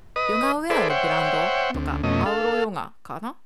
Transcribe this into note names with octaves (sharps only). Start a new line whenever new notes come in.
B4 D#5 D#6
G#4 A4 B4 C5 D5 E5
C5 C#5 E5 F#5 G5
D2
F2 B2 A3 C#4 D#5
A4 F5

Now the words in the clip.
ヨガウェアのブランドとかうん。アウロヨガかな？